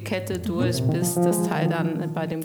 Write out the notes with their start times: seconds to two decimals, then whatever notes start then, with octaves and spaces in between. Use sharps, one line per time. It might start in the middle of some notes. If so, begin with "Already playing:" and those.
Already playing: G#2
0.32 F2
0.60 A#2
0.75 C3
0.89 D#3
1.02 F3
1.17 F3
1.31 G#3
1.55 D#3
1.65 F3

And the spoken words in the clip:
Kette mhm. durch, mhm. bis das Teil dann bei dem